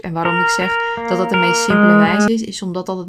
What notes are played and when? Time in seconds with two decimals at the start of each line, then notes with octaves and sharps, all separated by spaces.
0.25 A#4
0.62 A#4
0.97 A#3
1.34 A#4
1.70 G#3
2.07 G#3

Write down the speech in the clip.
En waarom ik zeg dat dat de meest simpele wijze is, is omdat dat het